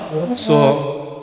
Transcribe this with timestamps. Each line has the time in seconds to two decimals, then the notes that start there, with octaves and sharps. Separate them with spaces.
0.10 D#3
0.18 F3
0.27 B3
0.35 G2
0.44 A3